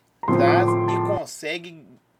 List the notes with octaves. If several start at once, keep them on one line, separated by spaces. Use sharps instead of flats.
A#5
A2 F3 C4 C6
D6
C6
A5